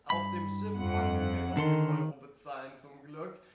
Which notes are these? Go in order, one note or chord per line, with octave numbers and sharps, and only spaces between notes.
G2 B5
F2 F#5
D3 D#3 A4 C6